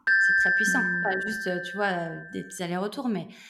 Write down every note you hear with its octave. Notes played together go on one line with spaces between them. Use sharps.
G6 A6